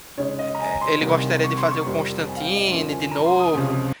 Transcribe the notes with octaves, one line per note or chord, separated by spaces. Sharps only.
C#3 G#3 D#4 C#5
D#5
A#5
G#5
C6
C2 C3 D#3 G3
C#6
C6
C#6
F2 C3 G3 A#3
G#5
F5
G5
D#5
G2 F3 A#3 C#4 F4
G#5
A#5
C6
D#6
C#2 C3 F3 G#3 C#4